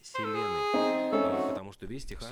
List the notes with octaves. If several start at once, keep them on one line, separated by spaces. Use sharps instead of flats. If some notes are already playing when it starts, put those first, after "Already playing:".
C5
A4
G#4
C4 D#4
A3 C#4 A4
F#4